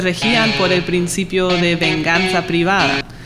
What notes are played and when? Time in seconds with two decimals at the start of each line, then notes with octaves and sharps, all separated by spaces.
0.22 C#3
0.33 D#3
0.44 C#3
1.50 F3
1.83 F#3
2.15 F#3
2.79 C#3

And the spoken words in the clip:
regían por el principio de venganza privada.